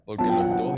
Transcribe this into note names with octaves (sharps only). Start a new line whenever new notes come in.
A#2 F#3 B3 A5
G5
F#5
F#5